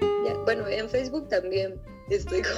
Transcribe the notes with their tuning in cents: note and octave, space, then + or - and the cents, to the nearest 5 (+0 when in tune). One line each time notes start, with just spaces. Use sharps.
G#4 -25